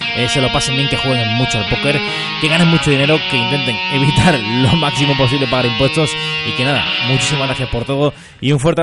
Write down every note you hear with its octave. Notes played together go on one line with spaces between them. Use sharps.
A#3
G#3
D#3
C#3
F#3
D#3
F#3
C#3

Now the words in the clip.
eh, se lo pasen bien, que jueguen mucho al póker, que ganen mucho dinero, que intenten evitar lo máximo posible pagar impuestos y que nada, muchísimas gracias por todo y un fuerte